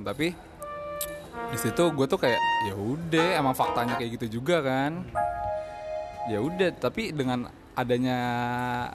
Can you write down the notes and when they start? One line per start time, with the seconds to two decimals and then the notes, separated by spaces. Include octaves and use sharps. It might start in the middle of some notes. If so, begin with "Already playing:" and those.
0.59 D5
1.33 A#3
2.25 A#5
3.17 B3 G#4 A4
3.63 E3 A#3 D#4
3.88 C#3 F#3 C4 F4
5.15 D#5 F5 G#5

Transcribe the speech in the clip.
Tapi di situ gue tuh kayak ya udah emang faktanya kayak gitu juga kan ya udah tapi dengan adanya